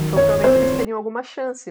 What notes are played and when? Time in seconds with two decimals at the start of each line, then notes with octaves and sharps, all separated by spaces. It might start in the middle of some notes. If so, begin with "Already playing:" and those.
Already playing: D#3 F#3
0.16 F#2 C#5
0.44 C4 C5